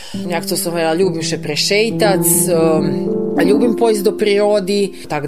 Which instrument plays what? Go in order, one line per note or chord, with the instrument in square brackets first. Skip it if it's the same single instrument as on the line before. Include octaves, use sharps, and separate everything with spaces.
[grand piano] G3
E3
E3
F3
E3
G3
F3
E3
F3
G3
A3
D4
C4
D4
F4